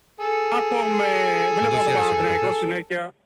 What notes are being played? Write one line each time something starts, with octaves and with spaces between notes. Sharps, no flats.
G#4 A4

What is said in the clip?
Κάθομαι, βλέπω το χαίρεσαι Παναθηναϊκό καταρχάς. συνέχεια.